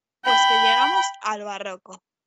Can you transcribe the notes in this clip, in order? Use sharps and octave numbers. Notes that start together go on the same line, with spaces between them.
G5 B5